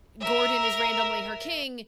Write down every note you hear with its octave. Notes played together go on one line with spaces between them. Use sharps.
A#4 E5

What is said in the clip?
Gordon is randomly her king